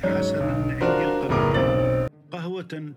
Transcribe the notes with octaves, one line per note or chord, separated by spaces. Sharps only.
G#2 F#3 C#4
B1
D4 F4 F#4 A#4 C5
F#1 A2 B3 A#4 D6
B1 C4 C#4 A6 F#7